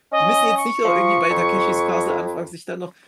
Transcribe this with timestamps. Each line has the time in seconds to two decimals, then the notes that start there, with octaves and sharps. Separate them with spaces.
0.12 C#4 D#5
0.57 C#6
0.85 F3
1.30 F2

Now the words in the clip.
Die müssen jetzt nicht noch irgendwie bei Takeshis Castle anfangen, sich dann noch.